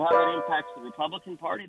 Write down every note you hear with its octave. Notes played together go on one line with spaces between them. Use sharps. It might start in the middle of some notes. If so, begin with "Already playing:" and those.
B4 D5 F5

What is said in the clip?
how that impacts the Republican Party,